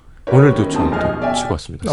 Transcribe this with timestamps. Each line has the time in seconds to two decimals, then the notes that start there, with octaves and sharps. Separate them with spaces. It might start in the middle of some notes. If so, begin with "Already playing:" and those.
0.27 F#4 G4 A#4 B4 C#5
0.54 D#3 A3 B3 C#4
0.73 F1 A#3 C4 G4 A5 D#6
0.92 A#1 D#2 F3 G#4 D#5 F6
1.05 B2
1.22 D5 E5 G5 G#5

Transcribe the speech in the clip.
오늘도 전 또 치고 왔습니다.